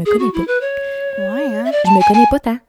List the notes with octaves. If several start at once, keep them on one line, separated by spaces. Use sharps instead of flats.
G#4
F#4
E4
B4
C#5
E5
D5
A5
G#5
G#5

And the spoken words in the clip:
me connais pas Ouais, hein? je me connais pas tant.